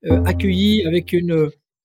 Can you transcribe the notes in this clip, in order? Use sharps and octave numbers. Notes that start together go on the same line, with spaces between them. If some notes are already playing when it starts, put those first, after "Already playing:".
F2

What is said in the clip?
accueilli avec une